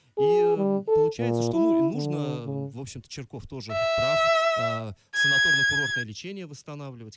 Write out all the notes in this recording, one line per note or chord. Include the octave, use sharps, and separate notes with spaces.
G#4
G3
A4
A#2
E4
D3
C#3
E5
G#6